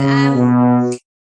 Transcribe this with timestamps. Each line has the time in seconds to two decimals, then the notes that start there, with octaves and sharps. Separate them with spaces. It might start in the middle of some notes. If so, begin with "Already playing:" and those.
Already playing: C#3
0.35 B2